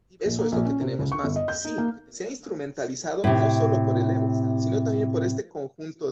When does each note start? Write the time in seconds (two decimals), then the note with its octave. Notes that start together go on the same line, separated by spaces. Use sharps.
0.25 A#1
0.39 A#3
0.52 A#1
0.65 C#4
0.81 C3
0.99 C#2
1.12 C#6
1.24 G1
1.36 D#5
1.48 G6
1.65 D#4
1.78 A#3
3.24 A2 C3